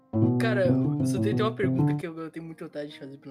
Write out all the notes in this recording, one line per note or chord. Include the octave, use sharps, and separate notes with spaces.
A2
B2
B2
C3
D3
C3
A2
B2
C3
D3